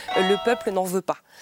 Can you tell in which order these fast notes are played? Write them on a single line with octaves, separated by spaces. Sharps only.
F#5 E5 A#5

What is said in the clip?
euh, le peuple n'en veut pas.